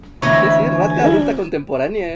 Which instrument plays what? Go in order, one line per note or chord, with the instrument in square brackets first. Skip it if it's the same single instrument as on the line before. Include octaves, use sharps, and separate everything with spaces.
[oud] D2 D#5 [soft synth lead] E3 [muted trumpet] E4 [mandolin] C#5
[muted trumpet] G#5